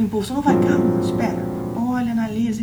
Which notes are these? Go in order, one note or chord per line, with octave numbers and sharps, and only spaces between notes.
G2 A#2 F3 F#3 G#3 C4